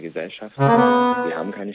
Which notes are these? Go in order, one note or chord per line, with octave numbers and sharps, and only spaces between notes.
C#3
A#3
B3